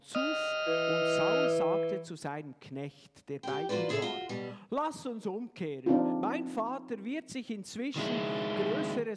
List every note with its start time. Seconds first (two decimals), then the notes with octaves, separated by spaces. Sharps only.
0.15 D#5 F6
0.67 E3
3.43 G4 G5
3.69 A#3 F4 F#4 B4 D5
3.89 E4 G#4 A4 B4 E5 F5
4.02 F4 F#4
4.29 B2 G3
5.86 C4 D4 D#4 F4
7.96 D#3 G#3 E4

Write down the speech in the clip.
Zuf und Saul sagte zu seinem Knecht, der bei ihm war, lass uns umkehren. Mein Vater wird sich inzwischen größere